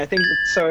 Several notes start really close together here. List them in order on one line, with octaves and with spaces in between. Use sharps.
G#6 F#7 A6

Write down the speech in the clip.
I think so.